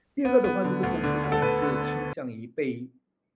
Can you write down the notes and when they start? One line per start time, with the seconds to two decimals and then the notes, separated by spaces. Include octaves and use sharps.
0.25 B3
0.44 B3
0.64 D3
0.83 D2
1.04 D3
1.24 D2
1.32 A4
1.42 D2 B4
1.62 D3
1.83 B3